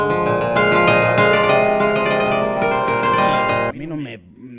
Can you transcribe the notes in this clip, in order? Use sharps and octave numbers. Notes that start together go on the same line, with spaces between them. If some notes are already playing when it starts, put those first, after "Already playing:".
Already playing: D3 G#3
F3
A#2
A#2
G#3 F5
F3 F5
A#2 D#5
A#2
G#3 F5
F3 D5
D5
C3 D#5
C3
G#3 F5
F3 D#5
C3 D5 D#5
D#5
C3
D5
A#3
G3
A#4
A#2 C5
A#2 A#4
A#3 C5
G3 D5 D#5
A#2 F5
A#2 D#5